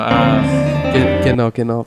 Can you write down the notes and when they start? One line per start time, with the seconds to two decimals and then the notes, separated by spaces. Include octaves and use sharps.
0.11 D#2 D3 F3 C4
0.32 D#4
0.38 D4
0.66 D#4
0.75 D4
0.85 C4
0.93 F2 D#3 G3 D4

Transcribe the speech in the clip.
ah, Que, que no, que no.